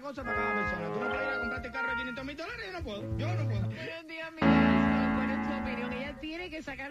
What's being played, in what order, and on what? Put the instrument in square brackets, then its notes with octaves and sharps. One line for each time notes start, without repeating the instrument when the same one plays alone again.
[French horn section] G#2 [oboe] G#4
[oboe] F5
A#4
[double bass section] A2
[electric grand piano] E2 A3 C#4